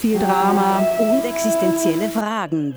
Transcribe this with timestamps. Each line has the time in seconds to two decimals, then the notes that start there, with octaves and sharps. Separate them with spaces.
0.14 F#3 G4
0.74 E5
1.16 E4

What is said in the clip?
viel Drama. Und existenzielle Fragen,